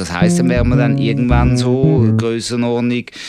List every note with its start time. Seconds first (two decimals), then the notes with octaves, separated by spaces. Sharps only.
0.22 F3
0.56 F1
0.73 C#3
1.31 C2
1.46 B2
1.83 D#3
1.98 A2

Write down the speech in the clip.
Das heißt, dann wären wir dann irgendwann so Grössenordnung